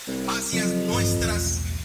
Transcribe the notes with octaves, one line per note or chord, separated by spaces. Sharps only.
C2
F2 C#3 F3 F#3
A#1 G2 E3
B1 E2 A2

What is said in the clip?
hacia nuestras